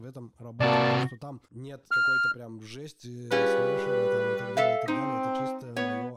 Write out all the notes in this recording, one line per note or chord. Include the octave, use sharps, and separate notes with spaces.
C3 A#3 F#4 D5 A5
F6
G3 C#4 F4 G#4 B4
A4 E5 F5
C4 D#4
B3 C#5